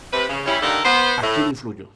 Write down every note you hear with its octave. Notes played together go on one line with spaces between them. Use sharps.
C3 B4
C#3
G3 C#4 E4
D3 D#3 G3 A#3 A4 A#4
B3 C5
A2